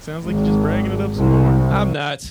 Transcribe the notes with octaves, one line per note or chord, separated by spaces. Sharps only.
G#1
C2